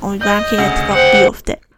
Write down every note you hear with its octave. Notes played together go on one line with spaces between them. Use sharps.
D#5 G6
D2 C#3
C5 F#5 G5